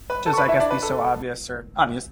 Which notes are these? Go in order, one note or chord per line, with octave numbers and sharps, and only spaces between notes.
B4 B5
A4 A5
C#6
B4 B5
E4 E5
D4 D5
B4
A4